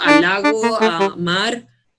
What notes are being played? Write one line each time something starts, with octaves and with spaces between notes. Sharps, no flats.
D4
D4
A#3
A3
G3